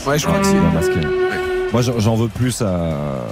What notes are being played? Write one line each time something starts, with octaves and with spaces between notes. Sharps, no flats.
G3
F#4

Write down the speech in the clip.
Ouais, je crois Ah, que il est c'est. bien masqué. Ouais. Moi, j'en veux plus à,